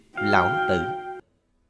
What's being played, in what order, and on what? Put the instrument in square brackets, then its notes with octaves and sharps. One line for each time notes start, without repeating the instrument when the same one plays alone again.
[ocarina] F#4 [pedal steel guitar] F5 [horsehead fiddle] G5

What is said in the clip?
lão tử.